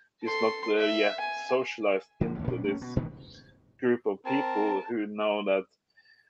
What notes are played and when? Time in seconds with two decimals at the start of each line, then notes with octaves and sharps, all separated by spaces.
0.23 A4 C6
0.76 E5
1.20 G#5
2.21 D3 F3 G#3
2.35 A1 D#2
2.47 A#2 C#4 D4
2.64 A3 C#4
2.81 B2
2.96 C#2 A#2 D#3 B3
4.25 C4 A#4 A5